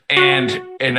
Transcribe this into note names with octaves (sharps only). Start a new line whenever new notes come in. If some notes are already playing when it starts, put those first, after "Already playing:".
F#4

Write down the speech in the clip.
And and